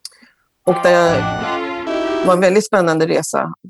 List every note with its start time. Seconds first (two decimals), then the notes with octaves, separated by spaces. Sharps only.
0.67 F3 D#5 G5 D6
1.08 A1 F2 D4 F#5
1.40 C#4 F4 A4
1.87 D#4 E4 F#4 G4 D#5